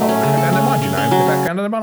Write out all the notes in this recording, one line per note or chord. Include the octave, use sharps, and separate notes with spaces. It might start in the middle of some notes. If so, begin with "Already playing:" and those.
Already playing: F#3 A3
C#4
C#3
A4
C#4
C#4
C#4
C#4
F#3
C#3